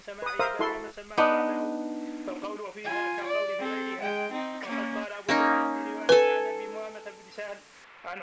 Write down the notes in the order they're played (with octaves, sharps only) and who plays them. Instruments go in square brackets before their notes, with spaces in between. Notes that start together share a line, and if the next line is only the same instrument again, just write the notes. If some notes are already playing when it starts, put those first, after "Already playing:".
[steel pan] B4 D#6
A#4 C5 E5 F5 D#6
E4 F#4 A4 C6
[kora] B3 D4 D#4
[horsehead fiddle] F4 G#5
D5
C4 A4
G#3 G5
C4 D#4
A#3 C#4
[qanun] A#3 C#4 D#4
[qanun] A4 G#5 [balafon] B4